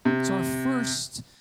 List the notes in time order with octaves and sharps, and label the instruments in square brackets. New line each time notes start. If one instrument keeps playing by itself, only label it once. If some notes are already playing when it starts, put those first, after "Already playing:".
[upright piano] C3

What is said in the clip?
So our first